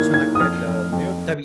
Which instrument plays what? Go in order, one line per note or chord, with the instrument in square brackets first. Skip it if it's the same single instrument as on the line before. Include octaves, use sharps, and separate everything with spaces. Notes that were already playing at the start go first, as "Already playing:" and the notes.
Already playing: [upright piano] D#3 A#3 G#6
D#3 G#6
D#6
F2 F6
F2
F2